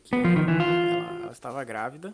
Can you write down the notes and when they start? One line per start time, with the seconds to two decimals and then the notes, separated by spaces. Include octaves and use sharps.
0.13 B3
0.24 F3
0.36 D#3
0.48 E3
0.60 F4